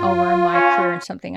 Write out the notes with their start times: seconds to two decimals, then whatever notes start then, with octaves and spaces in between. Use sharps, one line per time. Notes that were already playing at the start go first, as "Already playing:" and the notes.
Already playing: F4
0.54 C#4